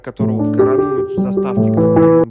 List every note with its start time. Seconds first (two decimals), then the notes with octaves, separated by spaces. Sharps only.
0.20 A2
0.39 D4
0.59 G4
0.78 G4
0.98 G4
1.17 G3
1.37 G4
1.57 A2
1.77 E3
1.96 E3